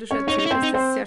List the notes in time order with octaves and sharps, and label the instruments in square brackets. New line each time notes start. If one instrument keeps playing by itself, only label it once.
[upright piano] C#4 C#5
[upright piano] C#4 C#5 [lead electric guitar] D#4
[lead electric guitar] D#4
E4
[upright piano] C4 C5
[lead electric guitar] D#4
[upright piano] C4 C5